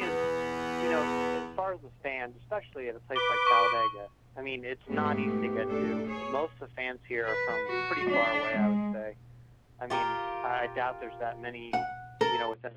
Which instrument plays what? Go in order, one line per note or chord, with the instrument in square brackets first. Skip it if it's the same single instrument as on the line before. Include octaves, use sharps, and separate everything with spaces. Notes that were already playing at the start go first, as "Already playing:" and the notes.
[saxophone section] E2 B3
[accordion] B4 D6 [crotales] G7
[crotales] C#6
[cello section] G#2 A3 B3 [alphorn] G4
[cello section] A3 D4 A4
G#4 C#5
[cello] B4
F#4
D4
G#3
[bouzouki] F4 G4 A#4
[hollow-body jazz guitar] F#5
[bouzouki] A4 [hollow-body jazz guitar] A#4